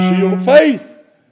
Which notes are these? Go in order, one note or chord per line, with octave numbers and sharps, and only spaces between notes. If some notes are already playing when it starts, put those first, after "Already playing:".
Already playing: F#3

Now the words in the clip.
shield of faith,